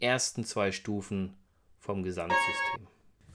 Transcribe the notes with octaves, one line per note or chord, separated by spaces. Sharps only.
C#5 A#5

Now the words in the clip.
ersten zwei Stufen vom Gesamtsystem.